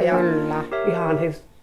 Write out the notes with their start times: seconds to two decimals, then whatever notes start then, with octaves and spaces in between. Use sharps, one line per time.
0.12 A#3 D4 F4 A#4
0.72 G4 A#4 C#5 E5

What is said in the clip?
Ja Kyllä. ihan siis